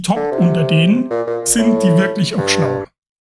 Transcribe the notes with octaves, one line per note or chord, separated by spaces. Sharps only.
D3
C3
A#2
A#2
A2
G2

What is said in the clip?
Top unter denen sind die wirklich auch schlauer.